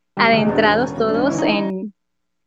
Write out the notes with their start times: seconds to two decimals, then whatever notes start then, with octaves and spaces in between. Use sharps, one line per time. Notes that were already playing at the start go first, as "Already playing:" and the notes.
0.17 E1 G3
0.33 E2 G#3
0.49 E1 D4
0.65 E1 C#4
0.82 E1
0.98 E1
1.09 D4
1.14 G#2 C#4
1.27 E3 E4
1.39 D#4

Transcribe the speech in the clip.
adentrados todos en